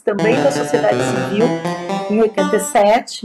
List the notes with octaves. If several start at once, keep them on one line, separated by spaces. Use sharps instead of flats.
E3
C3
D3
D3
D3
B2
C3
B2
C3
E3
F3
G3
D4